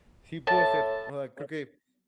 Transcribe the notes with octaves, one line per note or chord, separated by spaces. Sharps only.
A2 A5